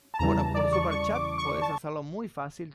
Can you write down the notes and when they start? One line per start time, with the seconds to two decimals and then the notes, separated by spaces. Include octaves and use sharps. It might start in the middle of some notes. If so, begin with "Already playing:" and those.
0.14 A5
0.19 E2 C#3 E3 G3 A#5
0.37 A5
0.55 D5
0.73 C#6
0.91 C#6
1.14 D6
1.38 C#6
1.62 A5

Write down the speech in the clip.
bueno, por super chat podés hacerlo muy fácil.